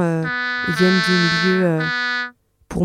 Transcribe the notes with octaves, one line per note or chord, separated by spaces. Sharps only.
B3
A3
B3